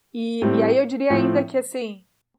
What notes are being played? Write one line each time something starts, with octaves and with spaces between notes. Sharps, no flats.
A2 G3 C4
A2 F3 C4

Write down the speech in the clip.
E, e aí eu diria ainda que assim,